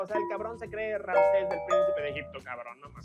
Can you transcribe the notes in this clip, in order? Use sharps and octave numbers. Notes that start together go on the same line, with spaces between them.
F4
B4 D5 G5 A#5
G#5
D5 E5 D#6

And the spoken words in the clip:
O sea, el cabrón se cree Ramsés del príncipe de Egipto, cabrón, no más.